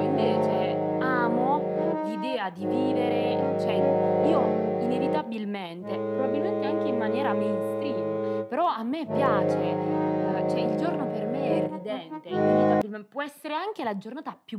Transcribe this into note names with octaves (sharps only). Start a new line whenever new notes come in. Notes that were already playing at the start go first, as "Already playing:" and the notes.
Already playing: G#2 D#3 F#3
A3
D#4
E4
D#4
G#2 D#3 F#3
C#4
C#4
A3
A2 G#3
G#2 D#3 F#3 A3
C#4
D#4
E4
D#4
C4
D#4
G#2 D#3 G#3 F#4